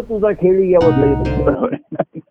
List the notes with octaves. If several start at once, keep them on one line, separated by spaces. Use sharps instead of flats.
C2 A2 D#4 F#5
D3 C5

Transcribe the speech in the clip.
तुझा खेळी अवस्था येत नाही.